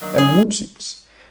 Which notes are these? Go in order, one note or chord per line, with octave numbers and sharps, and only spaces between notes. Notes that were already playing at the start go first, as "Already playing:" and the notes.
Already playing: D#3 F#3 A#3 D4
G#4